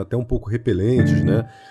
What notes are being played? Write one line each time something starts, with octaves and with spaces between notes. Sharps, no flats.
G2 C#3 E3 A3 D4 A6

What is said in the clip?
Até um pouco repelentes, né?